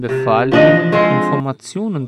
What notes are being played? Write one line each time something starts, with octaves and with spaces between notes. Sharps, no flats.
C3
F3 D4 D#5
G#3 C4 F4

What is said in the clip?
befahl ihnen, Informationen